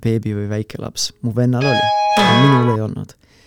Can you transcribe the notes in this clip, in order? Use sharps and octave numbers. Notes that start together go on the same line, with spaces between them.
D#5 G#5
B2 A3 B5